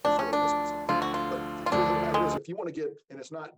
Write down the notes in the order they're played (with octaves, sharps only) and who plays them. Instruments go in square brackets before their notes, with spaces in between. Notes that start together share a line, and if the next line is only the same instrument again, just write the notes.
[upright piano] D2 D3 F3 [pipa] D4
[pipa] C#4
D4
[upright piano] D2 D3 F3 [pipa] F4
[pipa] F#4
F4
F4
[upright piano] D2 D3 F3 [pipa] D4
[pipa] G#3